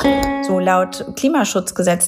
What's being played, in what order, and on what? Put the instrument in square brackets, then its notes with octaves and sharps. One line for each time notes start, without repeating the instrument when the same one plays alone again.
[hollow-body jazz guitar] C#4